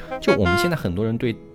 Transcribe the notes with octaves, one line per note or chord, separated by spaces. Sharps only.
C4
C#4
F4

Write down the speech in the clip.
就我们现在很多人对。